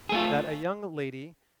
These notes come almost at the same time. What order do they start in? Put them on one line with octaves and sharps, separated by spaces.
G#4 A3 F4 A4